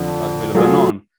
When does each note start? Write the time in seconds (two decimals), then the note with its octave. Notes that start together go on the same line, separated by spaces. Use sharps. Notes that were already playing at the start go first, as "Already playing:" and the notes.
Already playing: F2 D3 F3
0.55 F#3 A3 F4 G#4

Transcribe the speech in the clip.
רק בלבנון,